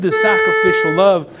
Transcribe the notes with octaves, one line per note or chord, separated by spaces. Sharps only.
A4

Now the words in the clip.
this sacrificial love,